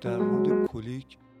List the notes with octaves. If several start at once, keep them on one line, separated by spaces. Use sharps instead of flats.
F#3
G#3
F#3
G#3